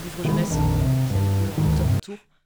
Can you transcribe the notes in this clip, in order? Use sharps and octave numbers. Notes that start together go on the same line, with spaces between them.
D#3 E3 G#3 B3
A#1 F2 D#3 D4
C3
G2
D2 G#2 D#3
G2 C3